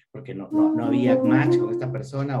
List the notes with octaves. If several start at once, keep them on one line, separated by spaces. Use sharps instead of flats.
D#4
C#4
C4
D#4
F4